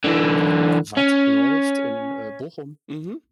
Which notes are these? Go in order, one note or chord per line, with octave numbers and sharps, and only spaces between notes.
D3 E3
C#4